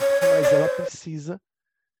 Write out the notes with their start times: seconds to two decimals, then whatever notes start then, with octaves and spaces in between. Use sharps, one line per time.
0.01 C#5
0.22 C#5
0.43 D5
0.47 C#5
0.65 C5